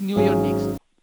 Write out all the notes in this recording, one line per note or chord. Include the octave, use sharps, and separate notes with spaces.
G#1 G#2 F#3 C#4 G#4